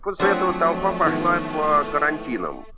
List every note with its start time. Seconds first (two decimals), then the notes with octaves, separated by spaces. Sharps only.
0.20 F3 F#3 A3 C4 D4
1.02 A2 D#3 B3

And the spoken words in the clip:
После этого толпа пошла по карантинам.